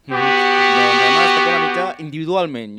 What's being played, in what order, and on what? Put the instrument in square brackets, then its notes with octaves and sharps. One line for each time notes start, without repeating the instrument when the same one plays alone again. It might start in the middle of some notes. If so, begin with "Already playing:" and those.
[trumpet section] B3 F#4 G4